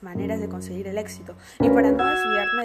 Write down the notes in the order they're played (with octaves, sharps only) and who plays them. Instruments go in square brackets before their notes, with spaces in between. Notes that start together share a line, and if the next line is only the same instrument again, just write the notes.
[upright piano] F#2
[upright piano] D2 A#4 F5 [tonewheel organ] C#4 B4
[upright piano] F#4 [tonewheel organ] E6 G#6